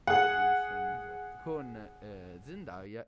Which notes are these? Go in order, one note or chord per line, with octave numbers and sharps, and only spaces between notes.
G#4 F#5